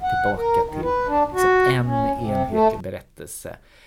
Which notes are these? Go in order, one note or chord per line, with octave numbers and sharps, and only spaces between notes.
F#5
A#4
D#3
B4
D4
F#4
C#4
C3
A3